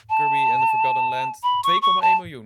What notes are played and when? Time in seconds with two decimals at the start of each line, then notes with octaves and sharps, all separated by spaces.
0.10 A5
1.43 B5
1.64 C#6
1.82 C#6
2.02 A5